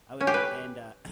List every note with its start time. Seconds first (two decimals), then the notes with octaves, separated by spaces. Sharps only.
0.20 C#4
0.27 G4
0.34 B4